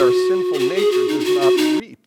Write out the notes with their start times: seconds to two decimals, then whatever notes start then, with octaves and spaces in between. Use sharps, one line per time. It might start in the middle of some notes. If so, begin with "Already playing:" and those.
Already playing: F#4
0.53 G#4
0.59 F#4
0.76 G#4
0.91 F#4
1.08 D#4
1.20 D#4
1.24 F#4
1.41 F#4
1.57 D#4